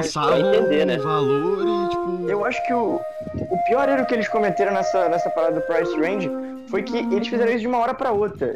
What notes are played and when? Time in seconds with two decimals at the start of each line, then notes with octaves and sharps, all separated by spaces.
0.21 A#4
0.31 C5
0.95 G#4
1.47 G#4
1.59 F4
2.22 A#4
2.39 D#5
2.54 F5
2.86 D#5
3.49 F5
3.80 D#5
3.92 F5
3.97 D#5
4.18 D#5
4.29 F5
4.45 D#5
4.54 F5
4.64 D#5
4.73 F5
4.82 D#5
4.91 F5
5.01 D#5
5.10 F5
5.20 D#5
5.39 C5
5.72 A#4
5.82 F4
5.93 D#4
6.03 C4
6.67 A#3
6.78 C4
6.88 A#3
7.30 G#3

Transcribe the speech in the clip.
lançavam entender, né? o valor e, tipo. Eu acho que o, o pior erro que eles cometeram nessa, nessa parada do price range foi que eles fizeram isso de uma hora pra outra.